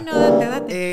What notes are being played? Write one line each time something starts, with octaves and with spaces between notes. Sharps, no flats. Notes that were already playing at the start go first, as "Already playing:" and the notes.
D2 C#3 E3 G3 A#3